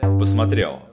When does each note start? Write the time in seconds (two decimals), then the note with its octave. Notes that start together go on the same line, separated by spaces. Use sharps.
0.03 G2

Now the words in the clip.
посмотрел?